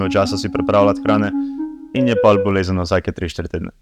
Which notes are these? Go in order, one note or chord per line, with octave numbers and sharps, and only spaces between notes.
C#4
B3
C#4
C#4
C#4
C#4
C#4
D#4
C#5
B4
B4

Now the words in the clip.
imel časa si pripravljati hrane in je pa bolezen vsake 3-4 tedne.